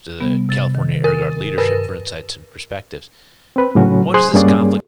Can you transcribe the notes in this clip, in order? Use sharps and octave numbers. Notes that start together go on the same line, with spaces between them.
C3 G3 B3
C3 A6
D#3
A#4
G2 A#4 B4
C4 B4
A2 C#3 F#3 C#4 F#4
G#4 C5 G#5 C6 D#6 F#6
G2 G3 A#3 C#4 G#4 D5